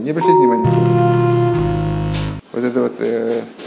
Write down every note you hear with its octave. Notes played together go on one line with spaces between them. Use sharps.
F#4 A#5
B2 D#3 G3 F4
G#1 D#3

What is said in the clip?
Не обращайте внимания. Вот это вот, э,